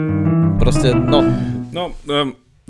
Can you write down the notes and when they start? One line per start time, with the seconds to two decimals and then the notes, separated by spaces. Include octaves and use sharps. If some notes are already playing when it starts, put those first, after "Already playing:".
Already playing: D#3
0.09 G2
0.25 E3
0.42 G2
0.59 D3
0.74 C#2 D#4
0.92 B2 E4
1.08 C2 E4
1.25 B2